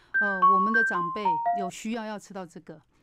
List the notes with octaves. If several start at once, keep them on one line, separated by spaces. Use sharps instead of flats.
G6
C#6
G6
C6
A#5
F5